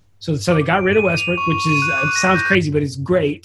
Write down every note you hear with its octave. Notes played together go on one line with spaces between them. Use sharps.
D6
D7
D#7
D#7
F7
C#6
D#7
F#6
D6
A#6
G6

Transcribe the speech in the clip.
So, so they got rid of Westbrook, which is it sounds crazy, but it's great